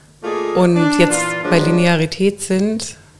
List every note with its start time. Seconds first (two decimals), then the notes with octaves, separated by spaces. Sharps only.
0.24 A3 A#3 F4 G#4 D5 D#5
0.75 D4
1.10 A#2 E3 F4
1.43 F3 F#3 G#3 D4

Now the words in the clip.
und jetzt bei Linearität sind,